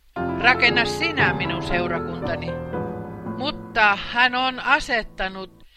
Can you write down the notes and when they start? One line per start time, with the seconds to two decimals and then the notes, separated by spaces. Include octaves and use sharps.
0.16 F1 F2 C3 F4
0.29 E4
0.41 F4
0.55 A4
0.67 F2 D3 F3 G#3 G#4
0.85 G#4
1.02 A4
1.19 E1 D2 C3 G#3 G#4
1.45 E4
1.70 E2 B2 G#3 F4
1.96 A4
2.22 E1 E2 B2 D5
2.48 C5
2.73 A1 G#2 F3 B4
3.25 A2 F3